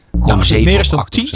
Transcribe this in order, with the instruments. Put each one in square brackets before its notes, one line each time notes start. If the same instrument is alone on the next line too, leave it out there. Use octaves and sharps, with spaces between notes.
[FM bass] A#1
C#2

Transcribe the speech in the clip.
Nou, als het zeven meer is dan acht of tien zo.